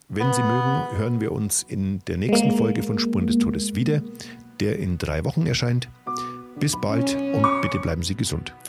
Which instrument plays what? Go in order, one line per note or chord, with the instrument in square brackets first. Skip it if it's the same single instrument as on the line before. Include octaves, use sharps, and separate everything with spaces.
[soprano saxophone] B3
[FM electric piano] G#3 A#3
[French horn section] C#4
[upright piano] C#6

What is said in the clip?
Wenn Sie mögen, hören wir uns in der nächsten Folge von Spuren des Todes wieder der in drei Wochen erscheint. Bis bald und bitte bleiben Sie gesund.